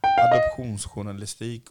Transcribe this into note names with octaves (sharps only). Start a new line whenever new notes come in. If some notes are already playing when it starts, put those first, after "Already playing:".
G5
F5
D#5